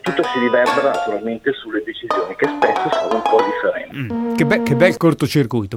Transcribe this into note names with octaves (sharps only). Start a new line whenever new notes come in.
C#3
B3
A#3 D#4 C#5 A5
F5
D#5
D4
G#5
F#3
E5
F4
G#5
B4
A#3